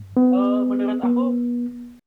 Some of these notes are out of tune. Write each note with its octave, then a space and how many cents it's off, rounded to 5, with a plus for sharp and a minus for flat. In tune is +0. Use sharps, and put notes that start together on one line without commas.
B3 +35
B3 -35